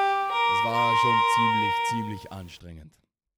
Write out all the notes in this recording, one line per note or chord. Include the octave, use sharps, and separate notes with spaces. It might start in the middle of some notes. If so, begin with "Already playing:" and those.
Already playing: G4 D6
A#4
A#4 C6